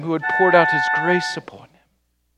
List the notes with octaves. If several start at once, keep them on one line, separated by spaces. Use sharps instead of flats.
F#5 A5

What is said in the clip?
who had poured out his grace upon him.